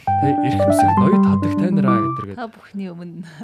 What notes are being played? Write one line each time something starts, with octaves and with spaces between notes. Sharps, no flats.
G2 G5
D4
D4
G2
D5
D4 E5
G2 G5
A5
G3 C6
G3
G2
D4
G3
G3
E4 D6
C3